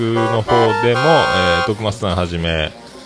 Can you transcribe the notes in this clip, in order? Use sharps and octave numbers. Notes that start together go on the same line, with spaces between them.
G4 B4 C#5
E4 G4 D5 F#5 B5 C6
A#4 A5
C5 G5 C#6 D#6 F6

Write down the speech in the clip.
の方でも、えー徳松さんはじめ